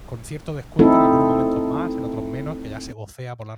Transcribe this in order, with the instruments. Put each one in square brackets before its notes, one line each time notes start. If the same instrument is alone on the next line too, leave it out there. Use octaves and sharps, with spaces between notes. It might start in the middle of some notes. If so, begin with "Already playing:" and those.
[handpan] A3 C4 D#4 E4 A4